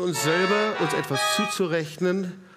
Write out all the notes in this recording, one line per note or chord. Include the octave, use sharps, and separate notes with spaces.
A3 F4 A4 C#5 A5 A#5
A#3 B3 F#4 G4 A#4 B4
G4 D#5 G#5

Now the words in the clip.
uns selber, uns etwas zuzurechnen,